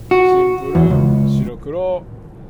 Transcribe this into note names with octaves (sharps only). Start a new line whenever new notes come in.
F#4
E2
C#2